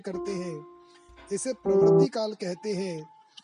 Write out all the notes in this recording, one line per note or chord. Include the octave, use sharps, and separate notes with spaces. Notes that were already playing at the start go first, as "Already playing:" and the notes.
F4
G3
E3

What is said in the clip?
करते हैं। इसे प्रवृत्ति काल कहते हैं।